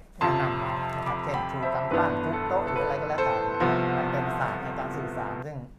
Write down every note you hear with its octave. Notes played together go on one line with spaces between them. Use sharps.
F2 C3 F3 A5 C6
B5 D6
G5 B5
C5 E5
G1 G2 E3 B3 D4 B4
A4
A4
B4
A4 C5
C2 C3 F3 B3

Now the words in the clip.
แนะนำไว้นะครับ เช่นชูกำปั้นทุบโต๊ะหรืออะไรก็แล้วแต่เนี่ยมันเป็นศาสตร์ในการสื่อสาร ซึ่ง